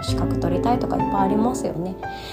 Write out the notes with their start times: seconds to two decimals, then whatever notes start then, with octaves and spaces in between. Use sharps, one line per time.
0.08 C3 C4
0.19 C#4
0.30 C3 C4
0.42 C#4
0.52 C3 C4
0.62 C#4
0.74 E3 C4
0.84 C#4
0.95 C#2 C4
1.06 C#4
1.18 C3 C4
1.27 C#4
1.38 C3 C4
1.49 C#4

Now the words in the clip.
資格取りたいとかいっぱいありますよね。